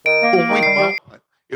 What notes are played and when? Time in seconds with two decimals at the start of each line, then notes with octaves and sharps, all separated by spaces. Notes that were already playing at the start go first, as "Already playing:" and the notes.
0.06 D#3 D7
0.21 A#3
0.35 A#3
0.49 D#3
0.63 G3 C7
0.77 G3